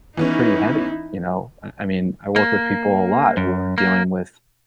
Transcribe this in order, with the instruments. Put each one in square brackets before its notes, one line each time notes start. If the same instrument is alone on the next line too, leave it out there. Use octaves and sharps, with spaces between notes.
[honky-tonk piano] E3 B3 C#4 [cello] D#4 E4
[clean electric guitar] A#3
F#2
A#3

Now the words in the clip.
pretty heavy. You know, I mean, I work with people a lot who are dealing with